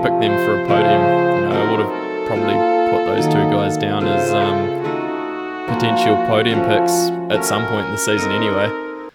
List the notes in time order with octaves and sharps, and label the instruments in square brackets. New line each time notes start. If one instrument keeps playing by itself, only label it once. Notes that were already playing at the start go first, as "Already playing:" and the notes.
Already playing: [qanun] C3 F3 A3
[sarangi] C5
[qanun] C#3 F3 A3 C#4 [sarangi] C5
[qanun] F#3 A3 C4 D#4 [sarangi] A#4
[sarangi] A4
[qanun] A#3 F4 C5
D#3 F#3 A#3 D#4
[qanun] C#3 A3 C4 F4 [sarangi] C5
[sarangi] A4
[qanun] A3 D#4 A4 D#5 [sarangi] F#4
[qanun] F3 A#3 F4 C5
F3 A3 C#4
[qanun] A3 C#4 F#4 [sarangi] A#4
[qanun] C4 D#4 A4 D#5